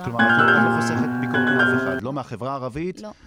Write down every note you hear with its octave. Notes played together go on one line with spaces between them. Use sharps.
A#2 F#6 G#6
F6 G6
E6 F#6
F6 G6
A#2
B2
B2 F#6 G#6
F#6 G#6
F6 G6
C3